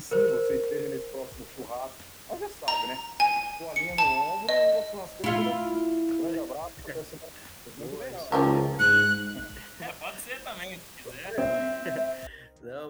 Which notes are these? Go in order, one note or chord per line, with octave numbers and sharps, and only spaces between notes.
A#4 C5
A#5
G#5
C#7
A5
D#5
E4 F4
C#2 F3 G4 A#4
G#2 F#6
C4 E5